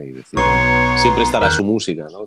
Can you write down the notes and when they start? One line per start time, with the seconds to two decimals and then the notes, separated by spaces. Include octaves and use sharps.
0.37 B1 B3 C#5 A#5 C6 C#6
1.41 E2 D#3 A#4 F#6 G6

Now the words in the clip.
Y decir, bueno, siempre estará su música, ¿no?